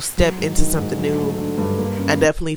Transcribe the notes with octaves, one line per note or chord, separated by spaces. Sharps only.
F#3
G#2
D#3
G#2
F#3
A3
D3
G2
A#3
C#4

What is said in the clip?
step into something new. I definitely